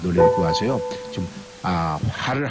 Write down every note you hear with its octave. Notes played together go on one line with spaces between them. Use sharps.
B4 A5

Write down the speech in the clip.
노래 듣고 와서요. 좀, 아, 화를